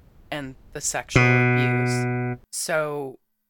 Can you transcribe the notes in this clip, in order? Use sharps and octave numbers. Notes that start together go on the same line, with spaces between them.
B2